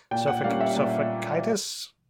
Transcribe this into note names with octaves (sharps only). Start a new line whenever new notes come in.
A#2 G5
F#5
G3 A#3 C#4 F5
E5
A#2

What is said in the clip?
Sophic- Sofikitis?